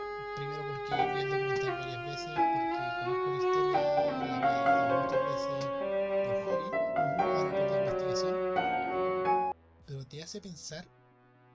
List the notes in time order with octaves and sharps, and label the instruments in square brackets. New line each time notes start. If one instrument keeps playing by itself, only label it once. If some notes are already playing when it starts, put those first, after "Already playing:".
Already playing: [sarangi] G#4
[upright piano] F#5
[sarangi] G4 [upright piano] G5
[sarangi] F4
[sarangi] E4 [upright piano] G#5
[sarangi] F4
F#4
F#4
[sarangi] D4 [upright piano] G5
[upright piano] G5
[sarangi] C4
[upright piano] F#5
[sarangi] C#4 [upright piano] F5
[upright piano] F5
C5
[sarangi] C#4 [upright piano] C5
[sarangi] G3
[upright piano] C5
E5
F5
[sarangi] F#3 [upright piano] G5
[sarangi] G3
F#3
[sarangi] F3 [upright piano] F#5
[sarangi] F#3
[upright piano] G#5